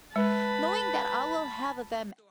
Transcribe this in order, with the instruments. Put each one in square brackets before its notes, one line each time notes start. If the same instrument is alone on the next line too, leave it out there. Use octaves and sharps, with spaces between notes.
[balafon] G#3 [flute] B4 [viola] A5 B5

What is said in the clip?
Knowing that I will have them